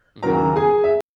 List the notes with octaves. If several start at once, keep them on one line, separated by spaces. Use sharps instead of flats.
D#2 C#3 F#3 A#4 A#5
G#4 G#5
E5